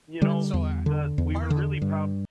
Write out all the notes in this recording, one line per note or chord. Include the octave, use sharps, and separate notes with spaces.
D3 G3
E2
D3
E2
D3
G2